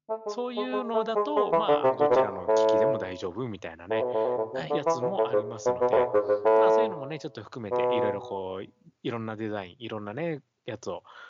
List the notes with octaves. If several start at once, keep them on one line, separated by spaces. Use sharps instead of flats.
A3
G#3
G#3
G#3
A3
G#3
G#3
E3
D3
C3
D3
B2
C3
A2
A2
B2
A2
B2
A2
C3
D3
E3
B2
A2
G#2
B2
B2
A2
B2
G#2
G#2
A2
B2